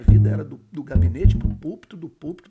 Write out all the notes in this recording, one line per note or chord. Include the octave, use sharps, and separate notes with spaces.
G#2
F2
G#2
A#2
G#2